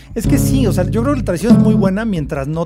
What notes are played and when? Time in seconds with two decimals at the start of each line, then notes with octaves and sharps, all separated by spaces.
0.24 G#1 C#3
1.50 C3 F3 G#3 A3